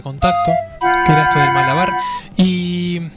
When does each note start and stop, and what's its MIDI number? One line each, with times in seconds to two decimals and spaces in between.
0.22 0.59 77
0.22 0.46 87
0.46 0.75 76
0.81 1.97 65
0.81 1.97 78
0.81 2.17 83
0.81 1.97 91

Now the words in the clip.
contacto, qué era esto del malabar. Y